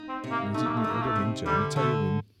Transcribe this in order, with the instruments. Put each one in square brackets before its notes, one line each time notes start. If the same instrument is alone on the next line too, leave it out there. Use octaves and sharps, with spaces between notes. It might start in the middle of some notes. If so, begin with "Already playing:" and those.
Already playing: [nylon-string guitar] D#4
[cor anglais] C4
[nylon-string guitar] C3
[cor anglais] A#3
[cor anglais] A3 [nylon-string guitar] D#4
[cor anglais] A#3
A3
[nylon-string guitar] D#4
[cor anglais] A#3
A3
[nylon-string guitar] C3
[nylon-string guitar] D3 [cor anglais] G3
[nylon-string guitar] D3 [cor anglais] A3